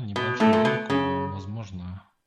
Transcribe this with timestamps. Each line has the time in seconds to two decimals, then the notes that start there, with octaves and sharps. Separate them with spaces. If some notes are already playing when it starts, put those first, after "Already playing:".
0.16 B2
0.40 A2 A3
0.53 A#2
0.65 B2
0.90 C#3